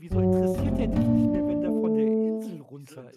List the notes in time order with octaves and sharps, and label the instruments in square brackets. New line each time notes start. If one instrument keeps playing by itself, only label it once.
[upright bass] G2 [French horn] F#3
[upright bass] F#1 D2 [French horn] C3
[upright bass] G2 A#2 [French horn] D4
[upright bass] C4
[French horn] A3